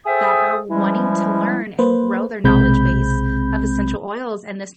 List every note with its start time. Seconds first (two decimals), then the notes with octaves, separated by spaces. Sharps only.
0.06 G#4 A4 C5 E5 G5 D#6
0.69 E3 F3 G3 G#3 C#4 E4
1.79 A#3 B4 C5
2.44 B1 C3 G#3 C4 B5 G6